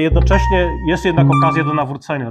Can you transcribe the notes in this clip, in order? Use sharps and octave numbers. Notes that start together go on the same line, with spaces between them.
B1
A#5
C#3
D6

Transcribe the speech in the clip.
jednocześnie jest jednak okazja do nawrócenia